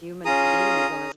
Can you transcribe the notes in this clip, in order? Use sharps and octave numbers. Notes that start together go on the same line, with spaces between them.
C#4 F4 G#4 A#5 D#6
C#4 G#4